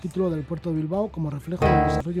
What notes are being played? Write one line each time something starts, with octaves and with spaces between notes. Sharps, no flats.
D2 D#3 E4 F#5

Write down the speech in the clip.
título del puerto de Bilbao como reflejo del desarrollo